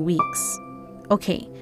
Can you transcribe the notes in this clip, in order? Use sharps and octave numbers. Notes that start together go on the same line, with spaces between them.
D6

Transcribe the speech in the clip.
weeks. Okay,